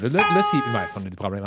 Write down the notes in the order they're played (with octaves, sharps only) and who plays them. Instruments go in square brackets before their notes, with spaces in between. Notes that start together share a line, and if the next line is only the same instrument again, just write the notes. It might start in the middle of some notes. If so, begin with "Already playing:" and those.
[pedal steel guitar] G#4 G#5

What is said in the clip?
Là, là, on a des problèmes.